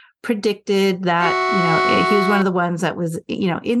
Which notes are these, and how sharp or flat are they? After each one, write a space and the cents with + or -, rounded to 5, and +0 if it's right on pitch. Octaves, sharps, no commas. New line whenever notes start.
F#4 +0 E5 +0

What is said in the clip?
predicted that, you know, he was one of the ones that was, you know, in